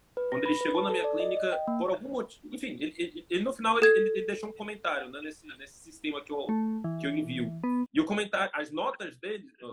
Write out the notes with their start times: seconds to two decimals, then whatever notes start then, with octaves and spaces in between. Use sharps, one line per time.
0.17 B4
0.32 A#6
0.46 B5
0.61 B4
0.75 A5
0.89 A4
1.04 D5
1.20 D#5
1.37 D#5
1.52 G5
1.68 A#3
3.82 A4 G#6
6.49 A3
6.84 E3
7.64 B3